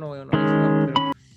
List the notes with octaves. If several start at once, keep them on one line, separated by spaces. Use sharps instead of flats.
D#3 G#3 C#4
C#4 B5